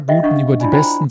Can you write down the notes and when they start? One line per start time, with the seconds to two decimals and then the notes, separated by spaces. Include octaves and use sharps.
0.08 G4 B4 D#5 E5 G5
0.23 D4 D#5 F5 F#5 C#6
0.60 D4 E4 F4 D5 G#5
0.72 F4 C5 G5 G#5 A#5 B5
0.83 A#5